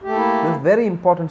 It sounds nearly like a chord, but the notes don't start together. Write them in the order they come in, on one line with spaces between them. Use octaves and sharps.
G4 A3 A4 A#3 E4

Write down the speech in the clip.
This is very important.